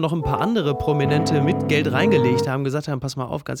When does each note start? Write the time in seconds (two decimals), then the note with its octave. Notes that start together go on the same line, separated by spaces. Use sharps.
0.21 C4 G4 A4
0.60 A3 B3
1.05 G#2 D3 C4
1.94 A#4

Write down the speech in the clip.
noch ein paar andere Prominente mit Geld reingelegt haben, gesagt haben, pass mal auf, ganz